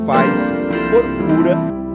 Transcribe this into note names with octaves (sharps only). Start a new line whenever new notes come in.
F3 A#3 C4 D4 F4 A4
F3 C4 F4 A4
E3 A3 C4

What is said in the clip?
faz por cura,